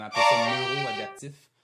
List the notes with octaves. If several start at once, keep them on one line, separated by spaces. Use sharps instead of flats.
D5 F5 A5 A#5 C#6 D6
G4 G5